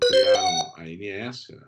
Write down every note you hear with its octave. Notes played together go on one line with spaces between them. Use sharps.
B4
C5
C5
F#5